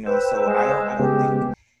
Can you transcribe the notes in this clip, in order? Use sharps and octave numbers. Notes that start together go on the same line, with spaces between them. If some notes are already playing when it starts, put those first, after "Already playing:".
B4 C5 G5 E6
G#3
C#3 G#3 B3 G4